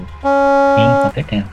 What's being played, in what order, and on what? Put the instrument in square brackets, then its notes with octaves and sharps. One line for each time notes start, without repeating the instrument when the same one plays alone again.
[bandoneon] C#4